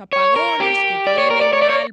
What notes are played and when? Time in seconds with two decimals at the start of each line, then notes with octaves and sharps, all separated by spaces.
0.13 C#5
0.36 A#4
0.60 G4
1.07 D5
1.18 C#5
1.30 A#4
1.41 D5
1.53 C#5
1.62 D5
1.69 C#5